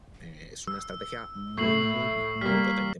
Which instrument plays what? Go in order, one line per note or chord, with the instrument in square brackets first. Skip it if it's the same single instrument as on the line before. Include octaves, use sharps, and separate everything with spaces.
[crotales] E6
[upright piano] A2 [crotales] C#6 C7 F#7
[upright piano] G3 A#3 [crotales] F6 B6